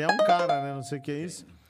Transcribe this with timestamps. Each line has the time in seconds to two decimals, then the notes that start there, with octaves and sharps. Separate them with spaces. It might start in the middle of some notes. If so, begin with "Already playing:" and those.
0.09 G#5
0.19 D#5
0.29 F5
0.39 C5
0.49 F5